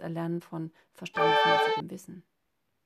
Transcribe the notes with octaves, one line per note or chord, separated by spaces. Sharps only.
A4 D5 G5